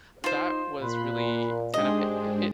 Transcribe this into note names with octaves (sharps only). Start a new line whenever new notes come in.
D#4 F4 C5
A#2 B5 C6 F#6
G#2 G#3 D4 G4 G#4 C5 D#5